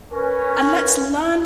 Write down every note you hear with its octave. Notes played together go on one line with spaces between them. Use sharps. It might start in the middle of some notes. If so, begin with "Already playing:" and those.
C#4 A#4 B4